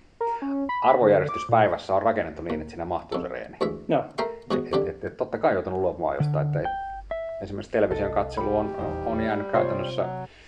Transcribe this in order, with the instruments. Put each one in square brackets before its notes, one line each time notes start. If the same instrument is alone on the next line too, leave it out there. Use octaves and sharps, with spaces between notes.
[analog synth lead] A#4
C#4
B5
D3
D6
A#2
[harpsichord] A#2
F2 A4
D2 E3 G#3 E5
A3 A#4 E5 G5 C6
G#2 B3 F#4 G#5 D#6
F2 D3 G4 D5
[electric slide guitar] D3
G5
E5
[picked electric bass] C2 [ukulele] A4 D#5
[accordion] G3 [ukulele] B5
[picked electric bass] D#1 E2 [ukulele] D#4 C5
[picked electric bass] C3 [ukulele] F4 C5 C#5
[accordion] F#3